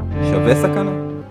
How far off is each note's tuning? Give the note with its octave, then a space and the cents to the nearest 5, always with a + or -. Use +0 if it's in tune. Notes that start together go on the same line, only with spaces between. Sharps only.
D3 +5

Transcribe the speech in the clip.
שווה סכנה.